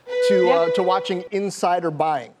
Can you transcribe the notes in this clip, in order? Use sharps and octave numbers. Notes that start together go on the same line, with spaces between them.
B4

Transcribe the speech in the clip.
to, yeah. uh, to watching insider buying.